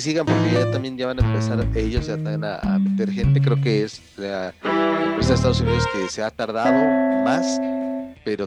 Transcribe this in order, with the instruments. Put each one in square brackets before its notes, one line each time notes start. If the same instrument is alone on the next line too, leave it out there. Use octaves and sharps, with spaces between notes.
[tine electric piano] A2 F4 [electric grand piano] E3 F3 D#4
[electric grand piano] D5
[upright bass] A2
A1
D#3
G3
C#3
[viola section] E3 G3 E4
[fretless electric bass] D#1 [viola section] C4
[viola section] A#4 C5
[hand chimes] C4 C#5 E5 A5 G#6 B6